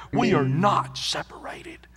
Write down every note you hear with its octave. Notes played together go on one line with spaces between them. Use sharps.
C#3
F#3
C3